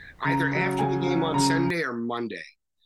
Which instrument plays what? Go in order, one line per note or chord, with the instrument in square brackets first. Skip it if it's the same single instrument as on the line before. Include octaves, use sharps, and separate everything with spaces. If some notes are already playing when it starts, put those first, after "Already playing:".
[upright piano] C#3 A#5
F#3 C#4
C#3 G#5
F#3 C#4
C#3 A#5